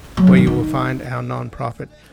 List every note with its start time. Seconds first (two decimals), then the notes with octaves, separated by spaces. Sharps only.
0.17 F#3
0.27 D3
0.37 D#3
0.47 D#4